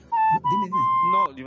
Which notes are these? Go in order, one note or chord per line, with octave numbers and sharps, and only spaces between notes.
A#5
A5
B5
C6